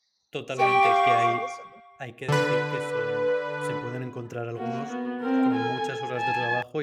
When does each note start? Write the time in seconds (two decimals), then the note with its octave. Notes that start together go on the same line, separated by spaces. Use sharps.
0.58 G4 G5 C#6
0.82 F5
2.29 D3 B4
4.57 A#3 F#4
4.89 B3
5.20 C4 A#4
5.55 A4 G#5
6.15 G#5 A5